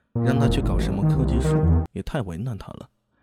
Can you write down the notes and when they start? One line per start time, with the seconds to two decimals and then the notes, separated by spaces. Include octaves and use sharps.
0.15 A#2
0.36 A#2
0.47 E1
0.63 G#1
0.77 A1
1.02 D#3
1.15 C2
1.44 D#3
1.63 E2